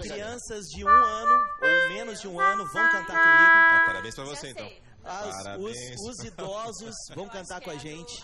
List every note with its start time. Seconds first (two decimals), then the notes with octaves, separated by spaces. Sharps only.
0.87 D5
1.24 D5
1.63 C5
2.39 G4
2.76 E4
3.14 E4